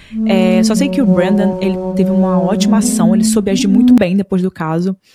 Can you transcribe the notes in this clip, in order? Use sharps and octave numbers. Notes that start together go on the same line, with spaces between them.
A3
F#3
G#3
F#3
F#3
F#3
G#3
B3
A3
B3
C#4
B3